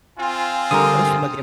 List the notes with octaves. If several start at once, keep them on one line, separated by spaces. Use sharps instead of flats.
C4 F4 G#5
D3 G3 A#4 D#6